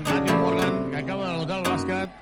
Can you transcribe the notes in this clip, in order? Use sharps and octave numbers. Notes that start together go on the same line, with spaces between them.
C#3 F#3 D4 D#4
A#2 F3 A3 E4 G4
C3 F#4
F#2 A#3 D#4 F#4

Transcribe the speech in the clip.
Matthew Morgan, que acaba de notar el bàsquet,